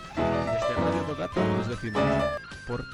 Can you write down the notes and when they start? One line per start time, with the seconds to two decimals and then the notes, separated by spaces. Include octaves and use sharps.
0.17 E2 B2 G#3 E5
0.32 D5
0.47 E5
0.62 D5
0.76 F#2 E3 B3
1.36 G#2 F#3 A3
1.95 D2 C#3 G#3 D5
2.07 E5
2.19 D5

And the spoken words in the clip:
Y desde Radio Tocata les decimos, ¿por